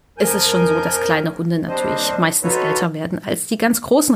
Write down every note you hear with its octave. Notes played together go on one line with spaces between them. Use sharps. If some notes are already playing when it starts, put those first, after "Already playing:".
F2 F3 A#4 G#5 G6
D#2 G3 C4 D4 C5 D#5
D#4 F4 F#4 A4 B4 C#5